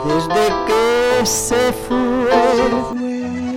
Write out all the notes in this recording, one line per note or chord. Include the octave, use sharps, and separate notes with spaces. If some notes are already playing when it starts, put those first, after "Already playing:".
Already playing: C3
E4
F3 F4
E4 G4
D4
A2
A2
G3
A#3 F4 A4
G4 A#4
C3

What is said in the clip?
desde que se fue,